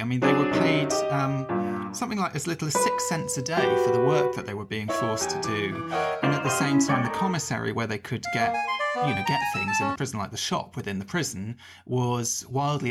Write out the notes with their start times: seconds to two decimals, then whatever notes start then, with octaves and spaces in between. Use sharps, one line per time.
0.22 F#3 C4 D4 G#4 D5
0.51 C3 D#3 F#3 C#4 D#4
0.90 G4 D#5
1.49 G2 A#2
2.75 B4
3.57 F#4 G4 B4
4.88 E4 C#5 E5
5.19 E2 G4 G#5
5.44 E3 D6
5.72 E3 D6
5.90 A#4 C#5 D#5 E5 F#5 G5
6.23 D#4 F4 C5 D5
6.45 G4 C5 D#5 F5 C6
6.60 C#4 E4
6.88 G#3 C#5 D5 G5
7.04 D#4 A4 A#4
8.25 F5
8.39 A#3
8.54 G#5
8.68 C6
8.80 D5
8.95 B3
9.07 G5
9.25 A#5
9.41 G#5
9.54 E6
9.68 A5
9.81 C#4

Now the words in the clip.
I mean, they were paid, um, something like as little as six cents a day for the work that they were being forced to do. And at the same time, the commissary where they could get you know, get things in the prison, like the shop within the prison, was wildly